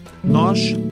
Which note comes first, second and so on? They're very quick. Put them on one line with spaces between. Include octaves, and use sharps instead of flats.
F#3 A#2 A3 D#3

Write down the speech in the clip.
Nós